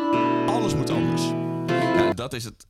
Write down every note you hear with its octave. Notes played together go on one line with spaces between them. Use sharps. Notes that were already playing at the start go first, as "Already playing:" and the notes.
Already playing: D4 E4
B2 A3
E3 B3
C3 F3 A3 F4
E4
F4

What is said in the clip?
Alles moet anders. Ja, en dat is het.